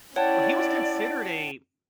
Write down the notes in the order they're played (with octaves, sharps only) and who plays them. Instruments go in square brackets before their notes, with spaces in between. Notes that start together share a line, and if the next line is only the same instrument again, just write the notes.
[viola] C#4 E4 [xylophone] C#5 [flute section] D5 [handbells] F#5 G5 A5